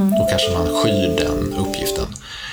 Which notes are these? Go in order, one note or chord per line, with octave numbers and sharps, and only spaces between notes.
E5
C5
A4
D4
E5
C5
A4
D4
G4
G5
D5
G4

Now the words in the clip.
Då kanske man skyr den uppgiften